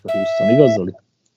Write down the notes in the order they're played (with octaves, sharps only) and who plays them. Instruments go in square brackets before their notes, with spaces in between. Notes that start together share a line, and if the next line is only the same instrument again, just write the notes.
[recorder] E5